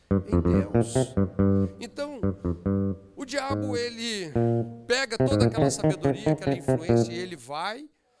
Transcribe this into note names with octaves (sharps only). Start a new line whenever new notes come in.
G2
F2
F2
G2
A#2
C3
G2
G2
G2
F2
G2
G#2
A#2
C3
G#2
A#2
D#3
C#3
D#3
C#3
D#3
C#3
C3
A#2